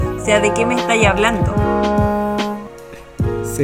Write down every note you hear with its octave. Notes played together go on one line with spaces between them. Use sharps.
F3
G#3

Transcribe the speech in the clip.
O sea, ¿de qué me estáis hablando? Sí.